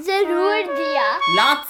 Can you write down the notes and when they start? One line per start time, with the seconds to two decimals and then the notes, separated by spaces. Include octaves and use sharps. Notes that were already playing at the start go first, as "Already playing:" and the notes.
0.24 D#4
0.69 C#5
1.21 C#6